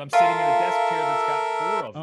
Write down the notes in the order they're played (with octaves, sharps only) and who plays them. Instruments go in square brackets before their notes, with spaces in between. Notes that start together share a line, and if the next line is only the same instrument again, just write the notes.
[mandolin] F4 [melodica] A4 A#4 E5